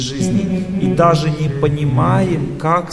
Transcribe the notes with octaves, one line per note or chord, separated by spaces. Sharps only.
F#3
G3
F#3
F#3
G3
F#3
D3
C#3
C#3
B2
B2
C#3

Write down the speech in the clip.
жизни и даже не понимаем, как